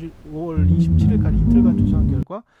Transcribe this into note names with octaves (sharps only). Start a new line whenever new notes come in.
F2
E3
D#2
G#2
D1
G#1
A#3
G2
F#1
C#2
C#3